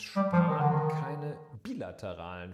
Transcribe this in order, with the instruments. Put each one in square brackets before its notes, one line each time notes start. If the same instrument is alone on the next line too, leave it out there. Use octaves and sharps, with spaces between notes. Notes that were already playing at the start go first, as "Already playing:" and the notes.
[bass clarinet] G3
F3
D#3
D3
D#3